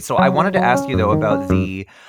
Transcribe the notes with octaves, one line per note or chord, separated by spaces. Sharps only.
F#3 F#4
F#3
F#3
C#4
F#2
D#3
C#4
F#2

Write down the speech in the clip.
So I wanted to ask you though about the